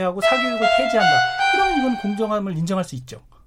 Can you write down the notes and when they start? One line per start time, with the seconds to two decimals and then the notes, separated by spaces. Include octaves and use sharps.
0.22 E5
0.62 F5
1.00 F#5
1.39 G5